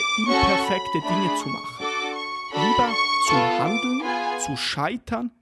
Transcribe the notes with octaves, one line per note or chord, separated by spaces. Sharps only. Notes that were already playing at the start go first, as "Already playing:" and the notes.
Already playing: D6
C#4 F#4 A4 C#6
B5
A3 D4 G#4 B5
C#6
D4 F#4 A4 D6
C#6
D4 F#4 A4 B5
C#6
B3 F4 A4
D6
B3 F4 G#4 G#5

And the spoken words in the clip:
imperfekte Dinge zu machen. Lieber zu handeln, zu scheitern,